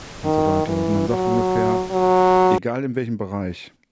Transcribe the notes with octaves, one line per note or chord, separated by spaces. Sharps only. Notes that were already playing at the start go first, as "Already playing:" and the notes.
D#3
E3
F#3
F#3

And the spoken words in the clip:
und so weiter. Man sagt ungefähr, egal in welchem Bereich.